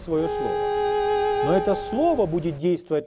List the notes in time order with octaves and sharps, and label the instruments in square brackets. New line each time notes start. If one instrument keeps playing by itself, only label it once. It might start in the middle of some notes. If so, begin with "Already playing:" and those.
[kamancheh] G#4 G5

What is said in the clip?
свое слово. Но это слово будет действовать